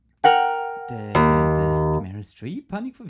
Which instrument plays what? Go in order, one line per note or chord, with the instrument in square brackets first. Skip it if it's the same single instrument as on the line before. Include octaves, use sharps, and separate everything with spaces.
[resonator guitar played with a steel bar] A#4 F#5 G5
[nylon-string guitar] D#2